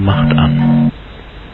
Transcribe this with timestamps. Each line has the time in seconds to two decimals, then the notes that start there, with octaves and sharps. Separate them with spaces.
0.09 D3 F#3 A#3
0.59 D3 F#3 A#3